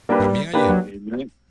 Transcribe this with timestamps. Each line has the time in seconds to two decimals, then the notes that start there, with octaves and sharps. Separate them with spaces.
0.09 G3 A#3 D4 G4 B4
0.54 A#3 D4 G4 B4
0.69 F#3